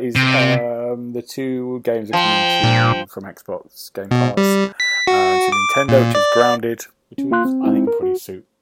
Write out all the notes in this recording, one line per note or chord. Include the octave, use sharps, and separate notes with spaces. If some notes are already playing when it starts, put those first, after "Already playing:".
C3
F3 G5
A#2
B2
G3
B6
F#4
D6
A#2
D5
C#4
A#3 F4 F5 C6 F#6
C4
G#3 C4 D#4 E4
A#4
F#4